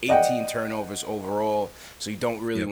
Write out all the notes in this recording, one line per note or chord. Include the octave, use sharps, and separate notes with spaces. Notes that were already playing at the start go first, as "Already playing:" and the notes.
D5 D#5 F#5 G5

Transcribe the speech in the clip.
18 turnovers overall, so you don't really yep.